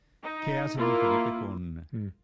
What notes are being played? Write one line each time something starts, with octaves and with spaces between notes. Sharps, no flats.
D#4
A#3 E4 F4